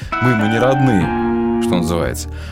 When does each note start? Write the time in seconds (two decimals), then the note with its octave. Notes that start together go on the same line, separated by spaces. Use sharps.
0.12 E4 E5 F#5
0.39 D4 F#5 G5
1.01 A#3 F4 G#5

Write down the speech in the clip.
Мы ему не родные, что называется.